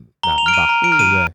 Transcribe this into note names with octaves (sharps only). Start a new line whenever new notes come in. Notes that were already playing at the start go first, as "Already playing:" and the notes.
A#5 G7
F7
F6 D7
D#7
A#5
D7
F6
D#7